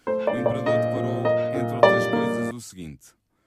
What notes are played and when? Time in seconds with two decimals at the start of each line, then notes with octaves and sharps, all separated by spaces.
0.07 A3 C5
0.27 D5
0.37 A#2
0.46 D5
0.66 A#2 D#5
0.95 A#2
1.25 A#3 D#5
1.54 A#2
1.83 G3 D5
2.13 A#3